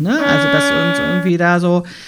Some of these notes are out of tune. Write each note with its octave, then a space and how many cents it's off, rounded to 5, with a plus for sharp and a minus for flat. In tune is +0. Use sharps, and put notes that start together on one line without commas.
C#4 +35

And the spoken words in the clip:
Ne? Also dass uns irgendwie da so